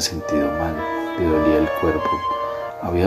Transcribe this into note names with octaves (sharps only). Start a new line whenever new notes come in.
D5
E4
D5
C#5
C6
D5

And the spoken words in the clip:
sentido mal le dolía el cuerpo. Había